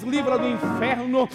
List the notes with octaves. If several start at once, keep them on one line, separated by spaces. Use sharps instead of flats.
C#4
D#4
G#2 F#3 A#3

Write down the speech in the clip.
livra do inferno.